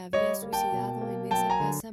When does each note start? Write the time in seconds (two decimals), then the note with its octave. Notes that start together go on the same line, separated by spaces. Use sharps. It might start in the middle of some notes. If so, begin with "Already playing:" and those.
0.13 G3 C#5 D#5
0.42 A#3
0.53 G5 A5
0.72 B2
1.01 A#3
1.30 F#3 G5 A5
1.50 G#5 A#5
1.60 D3